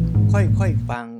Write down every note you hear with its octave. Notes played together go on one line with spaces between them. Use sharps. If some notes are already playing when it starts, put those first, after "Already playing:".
Already playing: A#1 E3
G#2
A#1